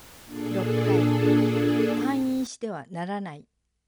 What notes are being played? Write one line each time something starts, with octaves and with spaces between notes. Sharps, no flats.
A#2 D4 G#4 A4